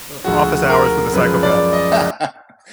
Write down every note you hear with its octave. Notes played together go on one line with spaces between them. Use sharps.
D2 D3 F3 G#3 F#4
A#4
F#2 F3 G#3 B4
D5
D#5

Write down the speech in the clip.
Uh, office hours with a psychopath. Thanks,